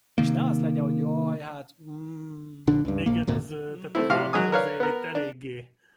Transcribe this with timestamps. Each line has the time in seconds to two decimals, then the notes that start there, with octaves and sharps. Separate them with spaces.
0.18 C3 D#3 A#3
2.67 A#1 D3 D4
2.85 C#2 G2
3.06 A#1 A#3
3.27 G#1 D2 A#2
3.95 A3 C4 E4
4.10 A2 C3 F5
4.33 F#3 G#3 G#5 D#6
4.52 A#4 B4 C#5 D5 F5
4.80 B3 A#4
5.15 D4